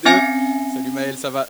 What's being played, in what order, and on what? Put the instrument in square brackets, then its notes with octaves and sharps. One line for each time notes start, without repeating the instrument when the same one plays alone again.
[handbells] C4 C#4 E5 G#5 A#6 C#7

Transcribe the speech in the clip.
deux. Salut Maël, ça va,